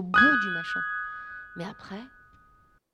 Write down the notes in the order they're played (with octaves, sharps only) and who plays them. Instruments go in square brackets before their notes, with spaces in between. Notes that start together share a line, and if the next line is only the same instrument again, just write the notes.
[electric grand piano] D#6 F#6 G#6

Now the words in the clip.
bout du machin. Mais après,